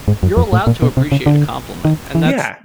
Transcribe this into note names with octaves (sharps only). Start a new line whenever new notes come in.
G#2
F#2
F2
A2
A#2
B2
C3
C#3
D3
D#3
E3